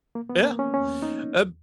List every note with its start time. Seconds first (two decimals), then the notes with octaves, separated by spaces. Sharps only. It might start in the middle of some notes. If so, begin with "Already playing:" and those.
0.15 A#3
0.29 B3
0.44 A#3
0.59 C#4
0.74 C#4
1.02 D#4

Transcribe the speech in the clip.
Yeah, uh,